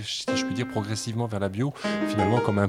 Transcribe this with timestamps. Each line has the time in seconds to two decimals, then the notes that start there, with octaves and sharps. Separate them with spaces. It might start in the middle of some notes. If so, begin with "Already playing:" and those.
0.28 C4
1.84 G#3
2.01 D#4
2.19 G#4
2.36 A#4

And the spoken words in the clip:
si je puis dire, progressivement vers la bio, finalement, comme un